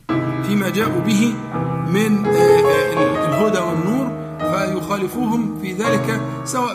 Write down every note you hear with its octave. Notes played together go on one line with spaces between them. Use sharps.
C#2 C3 D#3 E4
C#2 C3 D#3
E2 C3 E3
E2 C3 E3 G#4
G#4
A4
C#5
C5
D#2 D#3 C#5
D#5
E5
D#2 D#3
E2 D#3 D#5
E2 D#3
C2 C3 D#3 C#5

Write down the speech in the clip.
فيما جاءوا به من الهدى والنور فيخالفوهم في ذلك سواء